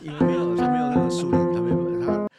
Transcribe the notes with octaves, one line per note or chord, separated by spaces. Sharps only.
F3
B3
F3
F3
F3
G#3